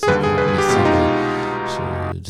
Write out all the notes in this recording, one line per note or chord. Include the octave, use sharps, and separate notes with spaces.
G#4
D#2 D3 G3 B4
G#4
B4
G#4
G4
C2 B2 G#3 G4
F4
D#4
F4